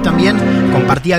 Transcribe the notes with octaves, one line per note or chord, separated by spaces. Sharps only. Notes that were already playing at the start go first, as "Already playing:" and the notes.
Already playing: A#2 G3 C4
F4
F#4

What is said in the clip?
también compartía